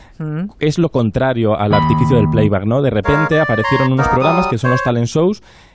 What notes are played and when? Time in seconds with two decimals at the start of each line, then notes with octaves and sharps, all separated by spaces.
1.71 D#2 B5
3.05 G#3 A#4 C#5 F5
3.31 D5
3.64 C#5 A#5 C6
3.98 A#3 B3 D#4 A#4
4.21 F#3 G3 D#6
4.64 C5 C#5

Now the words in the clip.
mm. es lo contrario al artificio del playback, ¿no? De repente aparecieron unos programas que son los talent shows